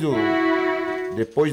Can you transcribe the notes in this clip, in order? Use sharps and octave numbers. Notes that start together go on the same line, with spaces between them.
E4 F#4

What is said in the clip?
do, depois